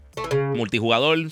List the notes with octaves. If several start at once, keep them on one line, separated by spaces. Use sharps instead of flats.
A3
E3
C#3